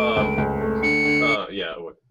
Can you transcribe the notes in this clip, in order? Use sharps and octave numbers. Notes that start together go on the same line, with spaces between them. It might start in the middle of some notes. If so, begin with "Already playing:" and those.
Already playing: A3 D7
C#2
C#2
A3
D3 C#7
D3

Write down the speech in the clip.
Um. Uh, yeah,